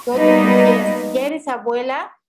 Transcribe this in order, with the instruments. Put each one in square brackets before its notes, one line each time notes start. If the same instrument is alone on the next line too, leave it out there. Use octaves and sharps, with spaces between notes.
[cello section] G3 A#3 B3 D#4 B4 D#5